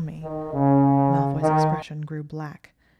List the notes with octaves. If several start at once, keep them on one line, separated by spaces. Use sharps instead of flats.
D#3
C#3
D#3